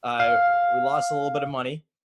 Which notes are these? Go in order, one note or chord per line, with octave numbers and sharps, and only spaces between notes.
F5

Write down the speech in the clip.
Uh, we lost a little bit of money.